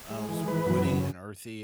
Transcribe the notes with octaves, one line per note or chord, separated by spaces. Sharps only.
G#3
E3
E3 B4
F#2
C#3